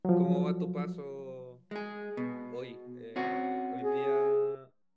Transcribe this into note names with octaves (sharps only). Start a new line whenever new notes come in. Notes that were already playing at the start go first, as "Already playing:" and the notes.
F3 F#3
G#3 G#4
B2
C4 C#4 F#4
G#4